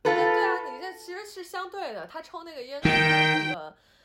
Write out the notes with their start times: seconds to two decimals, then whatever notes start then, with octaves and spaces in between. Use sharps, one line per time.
0.05 F4 A4 B4
2.85 D#3 G5